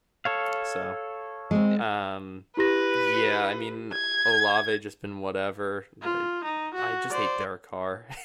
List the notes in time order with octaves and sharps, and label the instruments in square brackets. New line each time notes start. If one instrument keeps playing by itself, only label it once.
[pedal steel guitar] A4 C#5 F5
[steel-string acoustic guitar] G#3 C4
[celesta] E4 G4 A#6 [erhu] B4
[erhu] G#6
[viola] F4
D#4
F#4
C5 D5